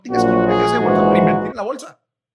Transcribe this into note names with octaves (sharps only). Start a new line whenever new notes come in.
A#1 A#2 F#3 F#4
G#4
A#1 G#2 E3 F#4